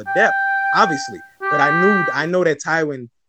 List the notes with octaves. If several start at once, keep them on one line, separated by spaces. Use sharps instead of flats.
G5
G4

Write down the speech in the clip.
of depth obviously but i knew i know that tywin